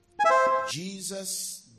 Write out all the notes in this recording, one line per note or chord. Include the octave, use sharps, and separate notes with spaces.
G#5
E5
C5